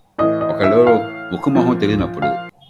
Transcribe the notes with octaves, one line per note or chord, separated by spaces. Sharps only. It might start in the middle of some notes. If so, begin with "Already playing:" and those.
A2 E3 D#5
D#5
E5
F5
A#2 F3
F5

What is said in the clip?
ఒకళ్ళు ముఖమొహం తెలియనప్పుడు